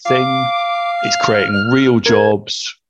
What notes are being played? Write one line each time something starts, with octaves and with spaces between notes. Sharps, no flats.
F5 D6
F6
A#4 G#6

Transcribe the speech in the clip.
thing it's creating real jobs.